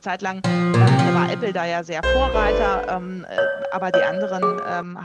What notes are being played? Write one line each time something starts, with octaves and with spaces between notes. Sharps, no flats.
F3
A#2
C3
F3
B1 C5
G1 A3 D4 B4
C#5
C#5
G#4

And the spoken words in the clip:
Zeit lang ähm, war Apple da ja sehr Vorreiter, ähm, äh, aber die anderen ähm,